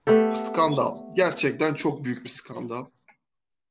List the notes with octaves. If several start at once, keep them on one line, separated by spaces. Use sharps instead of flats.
A3 B3 G4 A4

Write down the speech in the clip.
skandal. Gerçekten çok büyük bir skandal.